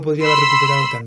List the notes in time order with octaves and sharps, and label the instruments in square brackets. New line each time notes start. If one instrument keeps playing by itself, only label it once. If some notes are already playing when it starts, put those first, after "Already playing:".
[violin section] B5 C6 E6